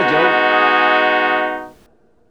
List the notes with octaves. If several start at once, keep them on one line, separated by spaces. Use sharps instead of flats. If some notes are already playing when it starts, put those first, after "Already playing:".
Already playing: G#3 B3 D#4 F#4
B4
G#4